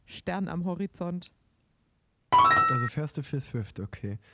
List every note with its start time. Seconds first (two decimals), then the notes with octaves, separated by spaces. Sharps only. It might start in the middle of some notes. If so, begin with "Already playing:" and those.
2.32 B5
2.39 C#6
2.45 E6
2.51 A#6
2.57 E6